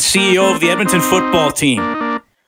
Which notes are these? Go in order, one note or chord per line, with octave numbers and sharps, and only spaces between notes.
G3 A#3
A3 C4
A#3 D4
C4 D#4
A#3 D4
D#4
A#3 D4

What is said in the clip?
CEO of the Edmonton football team.